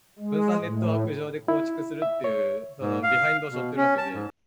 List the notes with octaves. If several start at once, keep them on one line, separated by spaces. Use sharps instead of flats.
G#3
A2
E4
E5
C#5
G#2
F5
B2
C#4
A5
G#2